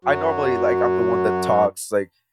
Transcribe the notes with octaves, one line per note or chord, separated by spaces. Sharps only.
F#2 F#3 F#4